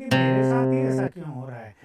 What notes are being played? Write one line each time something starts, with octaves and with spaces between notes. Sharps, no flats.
C3